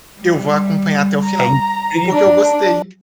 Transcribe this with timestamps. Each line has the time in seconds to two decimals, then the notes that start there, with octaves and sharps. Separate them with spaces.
0.17 G3
1.23 A#5
2.11 D4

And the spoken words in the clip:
eu vou acompanhar até o É final. Porque eu gostei.